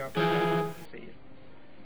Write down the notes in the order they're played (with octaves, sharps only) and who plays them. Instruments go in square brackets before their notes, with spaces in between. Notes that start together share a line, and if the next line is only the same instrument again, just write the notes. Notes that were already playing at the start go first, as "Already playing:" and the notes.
[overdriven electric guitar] E3 F3 [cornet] G#4